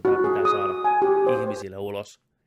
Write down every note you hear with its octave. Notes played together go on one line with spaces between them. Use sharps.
F#4
G#4
D#6
G#5
G4
C5